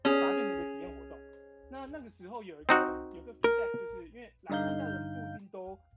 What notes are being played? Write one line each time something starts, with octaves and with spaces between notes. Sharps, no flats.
C#4 G#4
C4 D#4 F#4
A#4
G2 D3 D#4 F5 G6